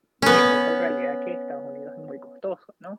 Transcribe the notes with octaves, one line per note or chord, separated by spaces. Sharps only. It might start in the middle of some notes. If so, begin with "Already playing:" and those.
B3 C#4